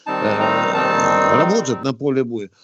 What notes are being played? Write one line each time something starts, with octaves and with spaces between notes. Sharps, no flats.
D#3 G3 C4 D#4 A5
A#5
D#3 G3 C4 D#4 A5